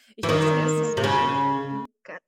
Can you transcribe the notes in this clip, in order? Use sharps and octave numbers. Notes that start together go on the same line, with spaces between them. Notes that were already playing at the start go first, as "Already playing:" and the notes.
E3
D#3
C3
C#3